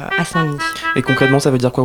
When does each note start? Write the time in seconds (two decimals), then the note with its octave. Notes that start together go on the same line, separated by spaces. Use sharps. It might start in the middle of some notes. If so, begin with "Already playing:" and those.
0.11 G4
0.34 F#4
0.59 E4
0.83 E4
1.07 G4
1.20 G4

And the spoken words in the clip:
à Saint-Denis. Et concrètement ça veut dire quoi?